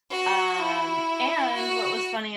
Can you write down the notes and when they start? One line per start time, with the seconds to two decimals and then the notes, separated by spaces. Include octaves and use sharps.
0.11 F#4
0.59 E4
1.55 F#4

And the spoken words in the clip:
Um, and what was funny